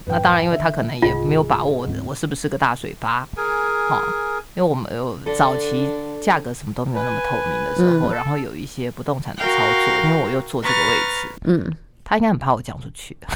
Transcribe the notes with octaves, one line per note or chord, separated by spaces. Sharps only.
A1 F#2 B4 G5
D3 E5
C2 G#2 F4 G#4
D2 G#2 C4
G#4 A#4 G#5
D3 D4 A4
B4 G#5
A4
F#4 A#4 F5 G5
B4 A#5 C#6 F6 A6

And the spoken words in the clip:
那当然，因为他可能也没有把握我是不是个大嘴巴，好，因为我们有早期价格什么都没有那么透明的时候，然后有一些不动产的操作，因为我又坐这个位置，嗯，他应该很怕我讲出去，